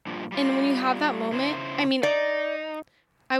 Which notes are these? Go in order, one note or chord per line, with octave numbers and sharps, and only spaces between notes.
G2 A#2 F3
G3 F4
C#3 E4 C5
D#4 D5